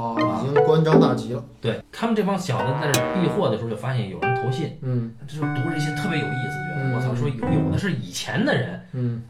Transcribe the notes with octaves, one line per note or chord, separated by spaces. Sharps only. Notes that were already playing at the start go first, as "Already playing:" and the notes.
D#4 D#5 C6
A4 B4 F#5
A3 B3 C#4 D4 G4 A4
B2 B4 D#5 A#5
D#2 C#5 D#5
G4
D3 F#5
F#2 D#3 B3 C4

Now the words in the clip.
啊，已经关张大吉了。对他们这帮小子在这儿避祸的时候，就发现有人投信，嗯。这是读这信特别有意思，觉得嗯。我操，说有有的是以前的人，嗯。